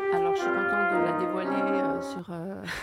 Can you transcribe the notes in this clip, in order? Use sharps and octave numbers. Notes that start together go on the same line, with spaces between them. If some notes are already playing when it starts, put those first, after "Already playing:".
Already playing: G4
G2 G3 C4 F4
G2 F3 A#3 D#4
C3 G3 C4 C#4